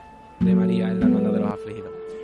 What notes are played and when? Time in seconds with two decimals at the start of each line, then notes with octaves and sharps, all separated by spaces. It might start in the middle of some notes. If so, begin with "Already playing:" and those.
0.41 F#3 A#3
1.01 G#3 B3